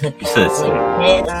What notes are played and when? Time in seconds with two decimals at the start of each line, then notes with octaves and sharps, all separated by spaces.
0.24 D3 A#4 D5
0.40 D5
0.45 G4 C5
0.65 A#2 F4 A#4
0.78 D4 G4
0.92 F4 A#4
1.05 A#3 D4